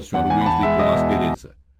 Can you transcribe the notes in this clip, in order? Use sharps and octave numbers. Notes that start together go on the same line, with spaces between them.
E2 F#5
E2 G#5
B5
E2 A5
G#3 E5
B2 D#5
E2